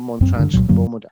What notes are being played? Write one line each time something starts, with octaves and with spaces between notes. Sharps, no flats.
F#2 C4
G2 D3
C2 F#2 A#2 F#3
F#2 D3 F#3 A#3